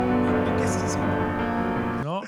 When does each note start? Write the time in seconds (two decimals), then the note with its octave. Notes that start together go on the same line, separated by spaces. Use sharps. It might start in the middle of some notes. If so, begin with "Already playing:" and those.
Already playing: G1 F#3 B3
0.08 D3
0.27 F2
0.46 G1
0.65 F#3
0.84 D3
1.02 F2
1.20 A#1
1.39 A#3
1.57 F#3
1.76 A#2